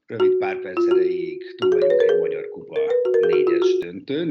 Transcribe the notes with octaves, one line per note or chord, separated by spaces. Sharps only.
F#4
F4
F#4
F#4
G#4
C#5
B4
A#4
G#4
A#4
B4
F#4
A#4
G#4
F#4
F4
F#4